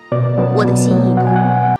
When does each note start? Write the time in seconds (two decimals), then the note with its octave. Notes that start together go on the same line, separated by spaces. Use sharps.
0.12 B2 D5
0.38 F#3 B3
0.64 B2
0.91 F#3 B3
1.17 B2 F#5
1.27 G#5
1.36 F#5
1.43 F#3 B3